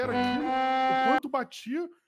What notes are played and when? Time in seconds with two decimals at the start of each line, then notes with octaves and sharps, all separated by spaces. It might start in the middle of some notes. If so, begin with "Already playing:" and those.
0.12 B3
0.44 C4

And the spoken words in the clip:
era Uhum. aquilo, o quanto batia.